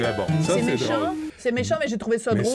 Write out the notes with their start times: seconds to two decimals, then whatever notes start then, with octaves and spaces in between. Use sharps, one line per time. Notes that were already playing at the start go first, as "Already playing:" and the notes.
0.03 C5 E5 F#5
0.28 D#3 E4
0.45 D5 A5
0.59 E4 A5
0.84 D#4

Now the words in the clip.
très bon. C'est c'est méchant. C'est méchant, mais j'ai trouvé ça Mais drôle.